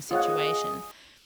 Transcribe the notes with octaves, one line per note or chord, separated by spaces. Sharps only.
F4 G#4 C#5 D#5 F#5